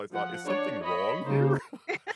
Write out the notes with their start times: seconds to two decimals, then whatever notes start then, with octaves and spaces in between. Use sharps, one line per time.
0.12 F3 F#5
0.46 D4 C#5 D5
0.84 C#5 D#5 B5
1.24 C#3 A#3 D#4 C5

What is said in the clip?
I thought, is something wrong here?